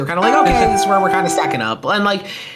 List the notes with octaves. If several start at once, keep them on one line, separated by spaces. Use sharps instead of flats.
E4 G4 F#5 G5